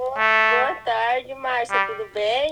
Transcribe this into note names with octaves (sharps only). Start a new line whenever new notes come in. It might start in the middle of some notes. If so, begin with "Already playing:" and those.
A3
G3